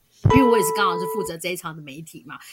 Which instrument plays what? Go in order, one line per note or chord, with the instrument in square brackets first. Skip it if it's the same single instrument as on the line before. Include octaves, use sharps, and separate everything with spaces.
[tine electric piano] A4 B5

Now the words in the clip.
因为我也是刚好是负责这一场的媒体嘛。